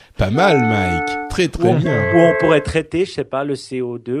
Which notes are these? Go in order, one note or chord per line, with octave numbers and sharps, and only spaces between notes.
D4 A4 F#5
A4 C5 C#5 E5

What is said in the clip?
Pas mal, Mike. Très très bien. Ou on pourrait traiter, je sais pas, le CO2.